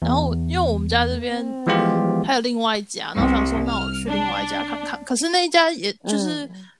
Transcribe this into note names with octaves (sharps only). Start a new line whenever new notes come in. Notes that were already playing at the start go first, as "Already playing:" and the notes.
E2
E3 F3 G#3 B3 F4 G4
C2
F6
D4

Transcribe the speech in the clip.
然后因为我们家这边还有另外一家，然后想说那我去另外一家看看。可是那一家也就是